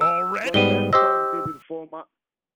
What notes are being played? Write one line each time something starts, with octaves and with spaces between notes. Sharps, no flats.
E6
G#2 G3 B3 D#7 G7
G4 C5 D#5 E6